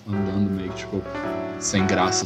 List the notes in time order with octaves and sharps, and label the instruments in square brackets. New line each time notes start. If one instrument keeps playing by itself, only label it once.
[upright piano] A2 F#3 G4
A2 F#3
C#4
D4
A2 F#3 E4
A2 F#3 F#4
E4
F#4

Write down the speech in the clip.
andando meio que, tipo, sem graça,